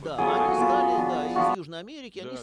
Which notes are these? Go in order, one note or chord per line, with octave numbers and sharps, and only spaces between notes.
F#3 B3 F4 G#4
A4
G#4
F#4
F#3 B3 F4
F3 B3 D4 F4
F3 B3 D4 F4 F#4